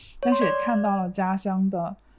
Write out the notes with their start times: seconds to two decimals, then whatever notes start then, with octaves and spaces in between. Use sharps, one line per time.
0.23 C#5
0.32 C6
0.41 D5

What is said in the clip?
但是也看到了家乡的